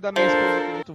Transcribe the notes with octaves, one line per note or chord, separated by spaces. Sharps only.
F3 D4 A4 A#4 C5